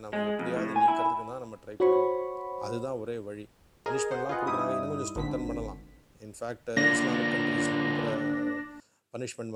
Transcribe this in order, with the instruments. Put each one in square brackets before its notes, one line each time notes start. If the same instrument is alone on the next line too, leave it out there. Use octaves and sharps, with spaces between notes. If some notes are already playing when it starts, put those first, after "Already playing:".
[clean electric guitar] G#3
F2
A2
G#5
E4
[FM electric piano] F#4 C5 C#5 B5 C#6
[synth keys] G#4 A#4 D#5 G#5 A#5
C5 F#5
F4 G#4 B4 D#5 F#5
G2 G3 D#4 E4 D#6
G#1 D3 B6
[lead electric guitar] D3 F4 [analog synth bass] A#3 [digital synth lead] D4 [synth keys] A#6